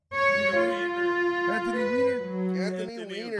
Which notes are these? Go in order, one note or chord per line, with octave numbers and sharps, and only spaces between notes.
C#5
F4
B4
F#3